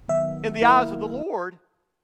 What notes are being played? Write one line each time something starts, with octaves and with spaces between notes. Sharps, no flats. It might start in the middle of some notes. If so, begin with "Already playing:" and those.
D#3 F#3 B3 E5
A#3 E4 A#4